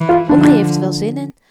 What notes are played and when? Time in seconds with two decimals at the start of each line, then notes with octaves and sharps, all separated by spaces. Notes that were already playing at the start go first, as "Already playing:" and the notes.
Already playing: E3
0.09 F4
0.29 D3 F3 D4
0.43 D4